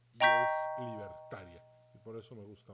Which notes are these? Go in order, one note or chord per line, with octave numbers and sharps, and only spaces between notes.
D#5 G5 A#5 C#6 G6 B6